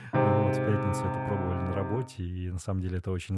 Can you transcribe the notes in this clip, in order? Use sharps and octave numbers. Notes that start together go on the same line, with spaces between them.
G#2 C3 C4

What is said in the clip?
но мы вот в пятницу это пробовали на работе, и на самом деле это очень